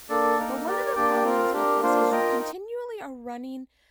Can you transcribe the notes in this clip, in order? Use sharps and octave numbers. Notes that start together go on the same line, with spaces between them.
A#3 D4 A4 D5
A#3 D#4 A#4
G4 A#4 D5
A#3 D4 G4 D5 G5
C4 F4 A#4
D4 G4 A#4
A#3 D4 F4 C5
F4 A#4 D#5 G5
D#4